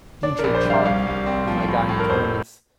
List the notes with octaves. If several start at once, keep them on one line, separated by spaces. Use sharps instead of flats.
D4 D5
A#4
A#1
C5
G3 F5
C2 F5
C2
C4
F3
A2
A2
A#4
F1 C5